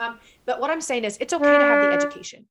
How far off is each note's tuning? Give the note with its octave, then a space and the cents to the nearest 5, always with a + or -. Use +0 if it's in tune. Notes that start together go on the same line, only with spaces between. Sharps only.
D4 -30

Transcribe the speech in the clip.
Um, but what I'm saying is it's okay to have the education.